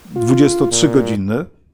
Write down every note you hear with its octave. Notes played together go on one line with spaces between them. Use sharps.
F4
A#2